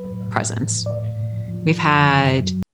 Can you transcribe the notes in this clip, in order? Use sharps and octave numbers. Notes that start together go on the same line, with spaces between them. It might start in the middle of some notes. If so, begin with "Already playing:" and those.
Already playing: F#3 B4
A2
A2
A2
A2
F3
A2 D5
A2
A2
F3
F3
F3
F#2
D3
F#2
F#2
F#3